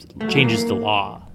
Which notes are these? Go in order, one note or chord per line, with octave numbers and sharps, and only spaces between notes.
A3
F#3
E3
A#3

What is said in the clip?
changes to law.